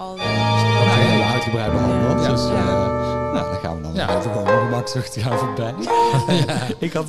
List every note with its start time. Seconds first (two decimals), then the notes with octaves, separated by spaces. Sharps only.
0.19 A1 A2 A#4 D#5 G#5 D6
1.67 D#2 B2 A4 D5
4.08 E3 D#5
4.46 G#4 C5
5.31 G#3 C4
5.87 F4 A#4